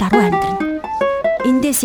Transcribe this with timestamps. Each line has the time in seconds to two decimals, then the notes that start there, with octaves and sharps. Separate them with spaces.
0.13 G#4
0.32 G4
0.60 D#4
0.84 A5
1.01 C#5
1.24 E5
1.40 C5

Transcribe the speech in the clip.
даруй амьдрна. Эндээс